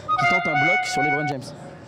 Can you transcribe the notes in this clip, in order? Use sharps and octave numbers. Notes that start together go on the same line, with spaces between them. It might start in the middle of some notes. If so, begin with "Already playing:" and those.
D#6
F#5
F5
F#5
F#5